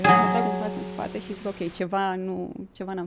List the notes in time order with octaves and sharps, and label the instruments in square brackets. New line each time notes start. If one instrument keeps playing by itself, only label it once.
[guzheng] F#3 G#4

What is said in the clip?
Și atunci mă trag un pas în spate și zic, ok, ceva, nu, ceva n-am